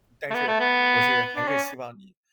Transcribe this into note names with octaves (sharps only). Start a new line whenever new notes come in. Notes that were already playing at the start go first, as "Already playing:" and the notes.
A3
B3
A3
B3
D4
C#4